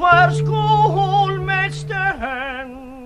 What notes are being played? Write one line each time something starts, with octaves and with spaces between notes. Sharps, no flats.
D3 A4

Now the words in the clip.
were schoolmates then,